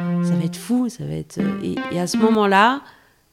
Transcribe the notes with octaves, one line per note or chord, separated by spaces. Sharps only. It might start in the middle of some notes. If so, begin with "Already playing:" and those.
Already playing: F3
G3
C4
A#3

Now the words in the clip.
ça va être fou, ça va être. Et, et à ce moment-là,